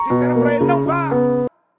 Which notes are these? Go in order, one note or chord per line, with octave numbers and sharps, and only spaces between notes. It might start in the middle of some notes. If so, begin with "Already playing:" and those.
Already playing: A#5 C#6
B2
A#3
C#3
C#3
B3